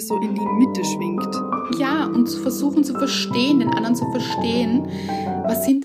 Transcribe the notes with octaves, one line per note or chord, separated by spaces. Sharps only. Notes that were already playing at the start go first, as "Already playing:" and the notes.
Already playing: A3
G3 A#5
C4
A#5
G2 B5
G2
D#3 A#5
G3 B5
C4 D#6
C4 D#6
C4 D6
E3
G2 D#6
E3
G2
G2
C4
C4
G3 E6
G3
C3 B5
E3
C3 A#5
E3
C3 A5
C3
A5
F#2 G#5
F#2
D#3
G3
D#3 G5
F#2 F#5
F#2 E5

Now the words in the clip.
so in die Mitte schwingt. Ja, und zu versuchen zu verstehen, den anderen zu verstehen. Was sind